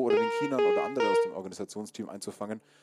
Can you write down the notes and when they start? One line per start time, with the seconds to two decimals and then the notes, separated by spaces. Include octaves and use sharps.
0.10 G#4
0.17 A#4
0.58 G#4
1.00 A#4